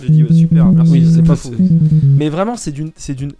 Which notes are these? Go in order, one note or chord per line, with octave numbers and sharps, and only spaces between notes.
D#3
E3
E3
F#3
E3
F#3
E3
D#3
D#3
C#3